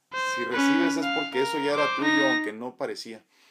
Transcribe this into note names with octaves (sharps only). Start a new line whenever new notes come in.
C5
C#4 B4
F5
A#4
C5 D6
D#4 A#6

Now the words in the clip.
Si recibes es porque eso ya era tuyo, aunque no parecía.